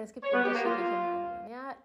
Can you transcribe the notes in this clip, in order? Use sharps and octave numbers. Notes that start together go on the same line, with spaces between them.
C#5
B3
G4
A#3
F4